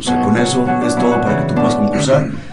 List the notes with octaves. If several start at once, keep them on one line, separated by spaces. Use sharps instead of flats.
B2 F#3
C#3 F#3
B2 F#3 F#4
D4
B2 F#3 E4
F#4
C#3 E3
B2 D4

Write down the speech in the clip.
O sea, con eso es todo para que tú puedas concursar.